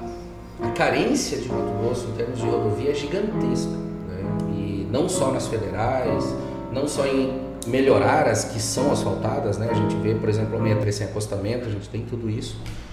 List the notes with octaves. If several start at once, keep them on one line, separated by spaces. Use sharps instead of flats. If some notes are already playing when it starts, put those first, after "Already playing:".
Already playing: F3 A#3 F4
F3 A#3 F4
G2 G3 A#3 F4 G#4
G2 G3 A#3 F4 G#4
E3 G#3 E4
E3 G#3 E4
C3 G3 C#4 E4
C3 G3 C#4 E4
C#3 G3 C4
C#3 G3 C4
E3 G#3 E4 A#4
E3 G#3 E4 A#4
C3 G3 C4 E4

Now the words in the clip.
a, a carência de Mato Grosso em termos de rodovia é gigantesca. Né? E não só nas federais, não só em melhorar as que são asfaltadas, né? A gente vê, por exemplo, a 63 sem acostamento, a gente tem tudo isso.